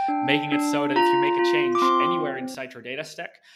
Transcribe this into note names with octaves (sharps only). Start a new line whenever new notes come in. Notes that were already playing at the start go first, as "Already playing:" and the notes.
Already playing: G5
D4
D4
F4 A#5
F4
D6
C4 C6